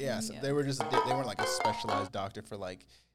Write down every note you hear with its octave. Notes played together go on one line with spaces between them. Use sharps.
D#3
D#4 A4 B5
F#5
F#4 A4 C5
F5 A#5
C#4 F#4 C#5